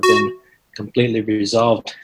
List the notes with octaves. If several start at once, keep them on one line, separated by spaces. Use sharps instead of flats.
F#4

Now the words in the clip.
been completely resolved.